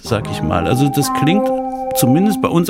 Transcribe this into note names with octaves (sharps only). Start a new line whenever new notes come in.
D#2
D#3 G#3
G5
C4